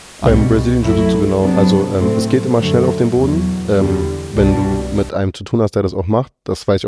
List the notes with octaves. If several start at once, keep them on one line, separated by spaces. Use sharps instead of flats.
C2 B2 G3
F#2 F#3 A3 E4
C3 F#3 B3 D4
A2 F#3 A3 C4
F#2 D3 F#3 A3
E2 B2 F#3
E2 D3 G3
C2 B2 G3 D4